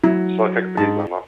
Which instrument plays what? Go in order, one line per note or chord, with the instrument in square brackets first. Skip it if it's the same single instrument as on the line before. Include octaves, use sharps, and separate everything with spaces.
[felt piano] F#3 [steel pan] E4
[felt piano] G#2 [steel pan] A5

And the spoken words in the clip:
vsakega pridna. No.